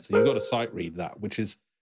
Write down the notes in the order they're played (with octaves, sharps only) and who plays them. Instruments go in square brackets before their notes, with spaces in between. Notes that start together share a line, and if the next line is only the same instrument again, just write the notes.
[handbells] G#4 A#4 C5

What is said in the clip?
So you've got to sight read that, which is